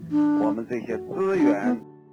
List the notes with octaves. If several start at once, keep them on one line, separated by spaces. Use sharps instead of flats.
D4
D4
B3